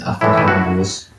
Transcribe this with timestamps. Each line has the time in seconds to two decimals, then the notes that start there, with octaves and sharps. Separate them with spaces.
0.21 A2 E3 E4
0.38 E4
0.48 F#4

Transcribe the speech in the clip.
Achtsamkeit und bewusst,